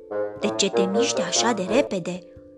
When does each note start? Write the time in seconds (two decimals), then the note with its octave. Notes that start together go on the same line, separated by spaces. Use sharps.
0.11 G#2
0.42 A2
0.73 A#2
0.93 A#2
1.14 C3
1.35 A#2
1.66 A2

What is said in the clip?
De ce te miști așa de repede?